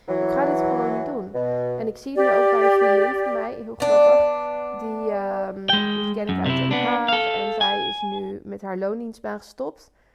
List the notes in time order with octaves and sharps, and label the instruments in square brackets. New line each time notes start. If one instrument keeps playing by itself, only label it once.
[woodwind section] E3 F#3
B2
[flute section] G4 D5
[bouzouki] B3 D4
[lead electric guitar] G#3 G5
F#2
C3 E4
B3 D4
A4 F5
G#5